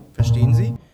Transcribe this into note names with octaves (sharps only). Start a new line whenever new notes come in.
A#2
A#2